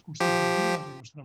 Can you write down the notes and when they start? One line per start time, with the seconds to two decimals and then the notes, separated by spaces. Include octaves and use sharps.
0.20 F3 G4